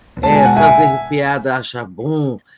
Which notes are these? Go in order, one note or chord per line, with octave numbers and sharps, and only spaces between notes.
B2 G#3 A5
G#5
F#5
E5 G#5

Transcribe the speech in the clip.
é, fazer piada, achar bom,